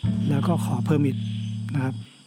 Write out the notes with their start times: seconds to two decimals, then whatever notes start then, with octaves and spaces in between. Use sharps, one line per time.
0.03 A2 F#3 G3 A3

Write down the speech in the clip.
แล้วก็ขอ permit นะครับ